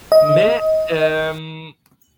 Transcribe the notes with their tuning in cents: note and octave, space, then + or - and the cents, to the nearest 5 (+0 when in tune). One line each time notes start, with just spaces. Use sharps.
D#5 +25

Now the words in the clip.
Mhm. Mais euh,